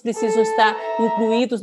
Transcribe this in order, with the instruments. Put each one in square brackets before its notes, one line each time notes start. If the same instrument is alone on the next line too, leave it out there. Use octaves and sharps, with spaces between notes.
[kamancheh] A4
E5 A#5